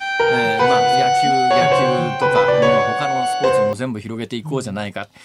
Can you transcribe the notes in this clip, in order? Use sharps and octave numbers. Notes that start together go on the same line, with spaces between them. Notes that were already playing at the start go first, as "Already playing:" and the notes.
Already playing: G5
A#4
B4 F#5
C#5
C#5
C5
G5
B4
B4
D5
C#5 F#5
C5